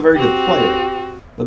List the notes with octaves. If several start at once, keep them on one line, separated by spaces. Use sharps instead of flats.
C4 F#4 G4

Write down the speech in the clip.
very good player, but